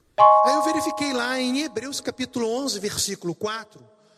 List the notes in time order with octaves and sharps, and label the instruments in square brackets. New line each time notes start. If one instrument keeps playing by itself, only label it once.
[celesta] D#5 G#5 C6 C#6